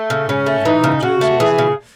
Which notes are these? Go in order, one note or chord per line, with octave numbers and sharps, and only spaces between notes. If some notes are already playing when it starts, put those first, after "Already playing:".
Already playing: A3
C#3
C#3 C#4
A3
E3 D#4
C#3
C#3 F#4
A3
E3 G#4
C#3